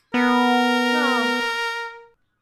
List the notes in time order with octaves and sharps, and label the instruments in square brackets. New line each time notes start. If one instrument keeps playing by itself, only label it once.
[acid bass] B3 [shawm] A#4